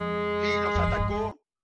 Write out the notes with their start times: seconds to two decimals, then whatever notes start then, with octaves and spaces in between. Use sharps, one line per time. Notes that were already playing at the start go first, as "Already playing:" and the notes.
Already playing: F2 G#3
0.75 F2
0.87 G#2
1.00 G#2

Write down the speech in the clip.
Sí, nos atacó